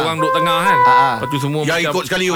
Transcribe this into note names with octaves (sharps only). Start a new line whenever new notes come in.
C5
B4